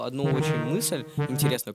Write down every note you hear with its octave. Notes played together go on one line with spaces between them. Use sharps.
D#3
D3
D#3
D3
D3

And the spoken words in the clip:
одну очень мысль интересную,